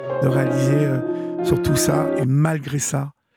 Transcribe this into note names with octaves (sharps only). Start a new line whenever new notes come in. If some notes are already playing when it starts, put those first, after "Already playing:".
Already playing: C3 C#5
C5
F3 D#4
C#4
F3 D#4
F3
F2 F4
D#4
F2
C#4
G4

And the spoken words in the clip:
de réaliser sur tout ça. Et malgré ça,